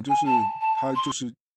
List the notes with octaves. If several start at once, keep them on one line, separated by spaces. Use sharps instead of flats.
G#5
A5
A5
C6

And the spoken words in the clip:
就是它就是